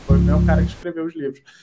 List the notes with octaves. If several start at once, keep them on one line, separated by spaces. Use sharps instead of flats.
C#2 G#2 F3